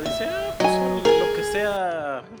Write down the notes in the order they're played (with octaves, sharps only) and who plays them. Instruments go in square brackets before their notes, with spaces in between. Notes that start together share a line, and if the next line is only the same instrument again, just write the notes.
[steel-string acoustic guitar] E5
[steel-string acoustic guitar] F#3 [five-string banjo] D#5 G#5
[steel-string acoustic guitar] G#4 G#5 [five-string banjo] A#4